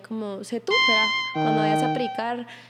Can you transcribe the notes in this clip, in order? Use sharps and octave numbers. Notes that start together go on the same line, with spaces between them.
C6
D#3 G5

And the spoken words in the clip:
como, sé tú, ¿verdad? Cuando vayas a predicar,